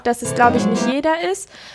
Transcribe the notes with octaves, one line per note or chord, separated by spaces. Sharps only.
C3 E3 A4
F#2 B3 D#4 G4 D#5
F3 F#3 G#3
A#3 B3 D#4 E4 G4 B4